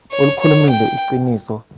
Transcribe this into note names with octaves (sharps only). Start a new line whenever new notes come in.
C#5
C#5
G5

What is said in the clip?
ulikhulumile iqiniso